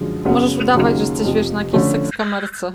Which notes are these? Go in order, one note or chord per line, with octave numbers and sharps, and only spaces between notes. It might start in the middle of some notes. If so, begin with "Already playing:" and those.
Already playing: F#2 D3 F3 G#3
F#2 C#3 F#3 B3
D#2 C#3 F#3 A#3 D#4
F2 C3 F3
D3 F3 A3 C#4